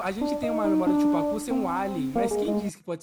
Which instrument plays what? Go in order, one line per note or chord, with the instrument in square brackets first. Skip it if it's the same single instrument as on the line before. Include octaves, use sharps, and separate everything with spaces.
[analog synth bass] D4
D#4
D#4
D4
C4
A#3
G#3
G#3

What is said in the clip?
A gente tem uma memória do Chupacu ser um alien, mas quem diz que pode